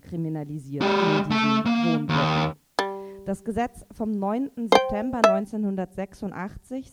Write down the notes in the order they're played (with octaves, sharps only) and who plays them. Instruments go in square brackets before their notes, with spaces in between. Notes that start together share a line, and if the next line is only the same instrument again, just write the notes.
[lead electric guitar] G#3 G4
A3 A5
A#3
D#2
[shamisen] G3
C5 G5
E5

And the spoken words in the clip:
kriminalisiert in diesen Wohnblöcken. Das Gesetz vom 9. September 1986